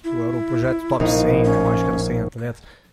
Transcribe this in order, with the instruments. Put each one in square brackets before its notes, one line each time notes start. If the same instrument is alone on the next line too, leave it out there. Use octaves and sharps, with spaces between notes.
[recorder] E4
[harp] A#1 D#4
[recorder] C#4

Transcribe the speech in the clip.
Era o projeto Top 100, né? Eu acho que era 100 atletas.